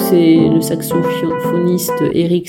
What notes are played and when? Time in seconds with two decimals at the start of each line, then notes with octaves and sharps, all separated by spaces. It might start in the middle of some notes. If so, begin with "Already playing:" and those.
Already playing: F#3 A3 C4 G4
0.36 D3 A3 C4
0.91 E3 G3 C4 B4
1.04 B4
1.30 B4
1.44 E3 A3 C4 B4
1.89 B4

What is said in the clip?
c'est le saxophoniste Eric